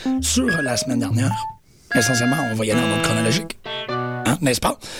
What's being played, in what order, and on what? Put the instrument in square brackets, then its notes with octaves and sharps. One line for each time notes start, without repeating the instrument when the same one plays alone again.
[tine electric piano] C4
D#2
G#6
D#5
C#4
A2
A5
[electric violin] F5 [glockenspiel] G#6
[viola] E3
[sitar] A3 [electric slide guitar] G4 D#5 A5
[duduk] B2 [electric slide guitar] B3 [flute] F#4 [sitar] D5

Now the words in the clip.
sur la semaine dernière. Essentiellement, on va y aller en ordre chronologique. Hein, n'est-ce pas?